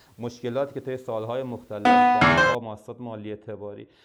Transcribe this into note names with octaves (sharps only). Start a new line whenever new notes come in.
B3
E2
C5